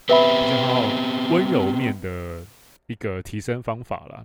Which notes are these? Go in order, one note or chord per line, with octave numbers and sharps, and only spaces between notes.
B3 C4 G4 B4 E5 B5